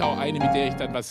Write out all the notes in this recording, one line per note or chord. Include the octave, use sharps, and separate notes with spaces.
G2 G3 A#3 G5 A#5
F1 C#3 G3 C#4 F5 G#5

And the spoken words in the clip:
auch eine, mit der ich dann was